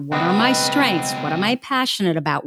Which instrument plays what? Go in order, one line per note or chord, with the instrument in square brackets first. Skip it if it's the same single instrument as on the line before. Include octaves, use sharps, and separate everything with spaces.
[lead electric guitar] C#2 B2 [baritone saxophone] C4 [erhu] B4 [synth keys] D#5 F#5